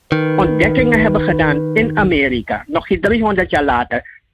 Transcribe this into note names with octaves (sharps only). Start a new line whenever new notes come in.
D#3 B4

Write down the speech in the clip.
ontdekkingen hebben gedaan in Amerika. Nog geen 300 jaar later.